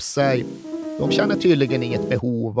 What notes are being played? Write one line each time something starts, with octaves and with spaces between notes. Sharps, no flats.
C#3 E3 G3 A#3 E4
D#4
E4
D#4
C#3 E3 G3 A#3 D#4 G4
E4
E4
E4 G#4
G#2 E3 G3 E4 G#4